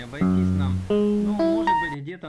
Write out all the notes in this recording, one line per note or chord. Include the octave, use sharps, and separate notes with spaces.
F#2
G#3
E4
A#5